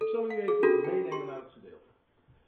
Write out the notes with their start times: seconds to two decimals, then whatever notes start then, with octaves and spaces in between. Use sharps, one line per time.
0.01 A4
0.30 F5
0.48 G#4
0.63 C#4 D4 F4 F#4 A4 A#4
0.84 G5
1.11 G4 C6